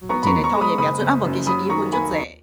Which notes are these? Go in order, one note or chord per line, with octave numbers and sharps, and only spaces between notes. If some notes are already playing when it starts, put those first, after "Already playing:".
Already playing: F#3
B3 A#5 C#6
B5
A#5 C#6
B3
A#5 C#6
G#3
B5 D#6
F#1 B5 D#6
F#1
F#2
F#3 B5 D#6
D#3 A#5 C#6
A#3 G#5 B5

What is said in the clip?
有一个统一标准，啊，无其实伊分足济，